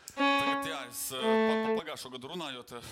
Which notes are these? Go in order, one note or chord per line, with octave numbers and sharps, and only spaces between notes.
C#4
A3